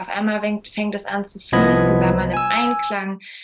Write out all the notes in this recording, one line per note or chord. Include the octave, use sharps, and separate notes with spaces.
C2 F3 B3 D#5 B5 G#6
G#5 E6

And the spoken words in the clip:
Auf einmal fängt, fängt es an zu fließen, weil man im Einklang